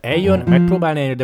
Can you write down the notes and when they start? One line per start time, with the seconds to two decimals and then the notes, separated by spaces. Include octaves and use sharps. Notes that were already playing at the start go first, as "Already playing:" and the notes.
0.11 D#3
0.23 F#2
0.35 B2
0.47 F3